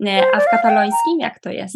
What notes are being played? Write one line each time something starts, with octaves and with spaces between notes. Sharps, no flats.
C5
D5
F5
F5
G5
A#5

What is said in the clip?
A w katalońskim jak to jest?